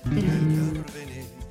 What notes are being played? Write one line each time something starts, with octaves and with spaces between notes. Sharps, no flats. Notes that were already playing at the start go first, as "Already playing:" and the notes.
B2
D3
G#3
F#3
D#3